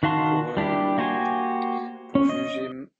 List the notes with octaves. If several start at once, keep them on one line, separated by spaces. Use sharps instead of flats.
D#3 F#4 F5 A5 C6
G3 D4 E4 G4
A#3 F#4 G4 C5 G#5
C#4
D#5